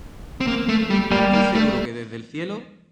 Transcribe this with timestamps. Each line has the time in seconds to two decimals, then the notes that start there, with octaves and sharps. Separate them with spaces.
0.41 C4
0.47 A#3
0.69 A3
0.90 G3
1.11 G3 A#3
1.33 A#3
1.55 A3